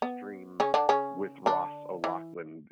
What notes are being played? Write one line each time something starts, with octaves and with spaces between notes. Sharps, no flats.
B3
C#3 C#4
D3 D4
C#3 C#4
D3 D4
E3